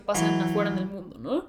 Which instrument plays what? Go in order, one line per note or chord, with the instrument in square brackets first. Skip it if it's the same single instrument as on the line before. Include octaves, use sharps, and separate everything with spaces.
[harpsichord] E3 F#3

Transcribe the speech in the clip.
pasan afuera en el mundo, ¿no?